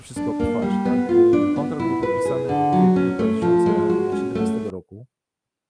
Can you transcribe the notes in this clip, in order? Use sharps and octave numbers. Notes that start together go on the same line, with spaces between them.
D4
A#3
G3
B3
F4
D4
B3
E4
B4
G#4
D3
F#3
C#4
A3
F3
G#3
F#4
C#4
A3